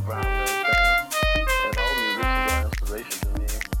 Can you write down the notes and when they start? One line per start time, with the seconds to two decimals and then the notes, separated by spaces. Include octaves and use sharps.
0.16 G4
0.64 F5
1.14 D#5
1.47 C5
1.78 B4
2.19 C4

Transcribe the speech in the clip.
uh, environmental things. And all musicians are inspiration to me,